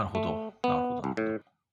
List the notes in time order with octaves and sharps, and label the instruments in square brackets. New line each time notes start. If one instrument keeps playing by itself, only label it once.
[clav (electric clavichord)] A3
B3
C2
A2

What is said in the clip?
なるほど。なるほど、なるほど。